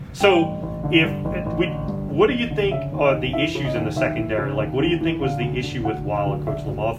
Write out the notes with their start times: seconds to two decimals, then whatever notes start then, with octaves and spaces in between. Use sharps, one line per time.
0.20 G2 G5
0.41 A1
0.63 A1
0.84 D3
1.04 G2
1.25 A1
1.46 A1
1.66 D3
1.88 G2
2.08 A1
2.29 A1
2.50 D3
2.71 C#3 E5
2.93 D#2
3.03 D#5
3.13 D#2
3.33 E3 E5
3.55 C#3
3.65 D#5
3.75 D#2
3.96 D#2 E5
4.17 E3
4.38 C#3
4.59 D#2
4.80 D#2
5.01 E3
5.22 D3 F5
5.42 D2
5.63 D3
5.84 D2 F#5
6.05 D3
6.16 F5
6.26 D2
6.47 D3 E5
6.67 D2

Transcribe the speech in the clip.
So, if we, what do you think are the issues in the secondary? Like, what do you think was the issue with Waller, Coach Lamoth?